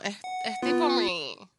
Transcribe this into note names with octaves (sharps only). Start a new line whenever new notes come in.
F#5
B3 F4